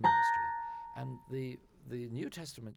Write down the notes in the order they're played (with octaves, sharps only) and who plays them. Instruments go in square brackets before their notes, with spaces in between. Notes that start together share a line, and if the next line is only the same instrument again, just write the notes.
[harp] A5 A#5 F#6 G6